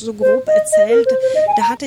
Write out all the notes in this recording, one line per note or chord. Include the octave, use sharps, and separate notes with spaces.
C5
D#5
D#5
A#4
C5
C5
D#5
G#5
A#5